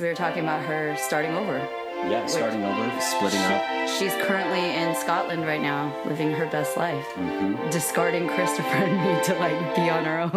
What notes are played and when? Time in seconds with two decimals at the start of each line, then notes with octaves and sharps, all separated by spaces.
0.12 A3 C4 G4 D5 F5
0.47 F4 C5 G5
0.83 G4 C5 E5 G5
1.18 C4 E4 A#4 D5 F5
1.53 F4 A#4 F5
1.88 D4 F4 A4 C5
2.24 G4 C5 E5
2.59 C4 E4 G4 C5 F5
2.95 F4 C5 E5 A5
3.30 E4 A#4 E5 G5
3.65 C4 E4 A#4 E5
4.00 A#3 E4 G4 D5
4.35 E4 G4 C5 F5 A5
4.70 D4 G4 C5 E5 A5
5.06 F4 C5 F5 A5
5.41 A3 C4 G4 C5 G5
5.76 C4 E4 A4 E5
6.12 G4 A#4 F5 A5
6.48 G4 C5 F5
6.82 F4 A#4 D5
7.18 A3 D4 G4
7.53 A3 C4 G4 A#4
7.89 G4 A#4 F5
8.24 A3 D4 A4 C5 G5
8.59 C4 E4 G4 C5
8.95 E4 A4 C5 G5
9.29 C4 E4 A4 C5
9.65 F4 A#4 E5 A5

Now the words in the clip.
We were talking about her starting over. yeah starting over splitting She- up She's currently in Scotland right now, living her best life, Mm-hmm. discarding Christopher and me to like be on our own.